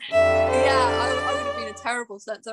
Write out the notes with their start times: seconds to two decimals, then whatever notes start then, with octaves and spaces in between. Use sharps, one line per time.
0.12 F2 D3 G3 E5
0.50 C5
0.89 D5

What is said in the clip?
Yeah, I, I would have been a terrible censor.